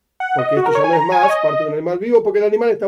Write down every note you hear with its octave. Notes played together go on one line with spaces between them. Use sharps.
F#5
D#5
F#4
A#4
C#5
G#5
A#5
G#5
C#5
D#5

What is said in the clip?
Porque esto ya no es más parte de un animal vivo porque el animal está